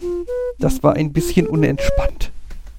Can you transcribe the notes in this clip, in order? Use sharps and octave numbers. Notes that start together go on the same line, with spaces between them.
F4
B4
C4
D4
F4
A4
G#4
C#5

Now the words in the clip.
das war ein bisschen unentspannt.